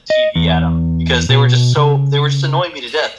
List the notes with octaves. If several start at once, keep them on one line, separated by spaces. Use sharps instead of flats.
D#5
E2
B2
C#3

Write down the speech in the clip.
TV at them because they were just so they were just annoying me to death.